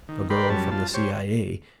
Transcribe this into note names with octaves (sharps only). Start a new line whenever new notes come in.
D#3
A#4 B4 D5 G5 B5 C6
F#2 G3 C#4 A5
F4 A5
G4 C5 C#5